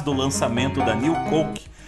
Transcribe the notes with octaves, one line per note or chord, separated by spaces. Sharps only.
F#2
G#3
F#2
C3 F#5
C3
F#5
G#3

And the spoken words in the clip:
do lançamento da New Coke,